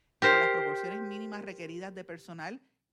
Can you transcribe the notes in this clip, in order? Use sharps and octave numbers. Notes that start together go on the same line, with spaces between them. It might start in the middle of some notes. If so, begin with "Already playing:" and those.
G4 A#4 C5